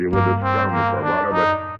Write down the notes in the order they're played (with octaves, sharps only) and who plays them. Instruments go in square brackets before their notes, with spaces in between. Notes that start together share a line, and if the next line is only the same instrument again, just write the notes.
[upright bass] G2 [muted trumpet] A#3
[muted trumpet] C4
A#3
D4
[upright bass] F#2 [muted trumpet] D#4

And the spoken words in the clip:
you with the scum, Corbata, but